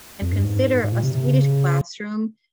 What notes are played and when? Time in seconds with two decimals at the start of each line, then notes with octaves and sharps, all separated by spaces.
0.22 F2
0.32 G2
0.44 G#2
0.84 G#2
0.92 A#2
1.03 C3
1.15 C3
1.26 C#3